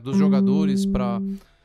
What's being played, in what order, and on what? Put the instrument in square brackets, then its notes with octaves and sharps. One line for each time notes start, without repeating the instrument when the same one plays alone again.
[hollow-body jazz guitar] G3